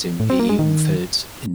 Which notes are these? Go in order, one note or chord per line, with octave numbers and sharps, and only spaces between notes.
A2
C4
A#3
G#3
D#3